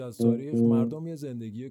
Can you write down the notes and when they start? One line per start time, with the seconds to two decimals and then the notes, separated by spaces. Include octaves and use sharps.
0.19 A#2
0.52 A#2